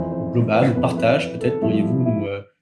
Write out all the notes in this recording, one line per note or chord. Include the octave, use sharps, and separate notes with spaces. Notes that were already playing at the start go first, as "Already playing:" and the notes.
Already playing: F2 E3 C5
C5
B4
F2 E3 B4
B4
A4
G2 F3 E4
E4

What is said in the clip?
au global, au partage, peut-être pourriez-vous nous, euh,